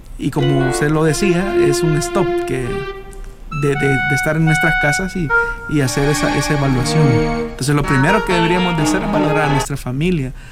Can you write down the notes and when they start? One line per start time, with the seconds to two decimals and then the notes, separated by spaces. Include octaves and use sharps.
0.38 F4 B4 F#5
0.60 D3 F#4
1.01 F4
2.61 G4
3.52 E6
3.75 F#5
4.46 F#5
5.30 A#4
5.75 D4 G5 G#5 C#6 A#6 D7
6.59 D#3 A#3 C#7
7.83 F#3
8.09 A#4
8.29 A3
8.56 A#3
8.78 G2
9.01 E2
9.13 D3
9.27 G#4
9.44 B2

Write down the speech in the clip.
y como usted lo decía, es un stop que de, estar en nuestras casas y, hacer esa, evaluación. Entonces lo primero que deberíamos de hacer es valorar a nuestra familia.